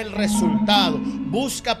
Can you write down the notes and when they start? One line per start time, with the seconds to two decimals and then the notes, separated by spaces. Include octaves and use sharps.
0.17 G#3
0.35 A#3
0.46 A3
0.75 C4
1.03 C#4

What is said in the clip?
el resultado. Busca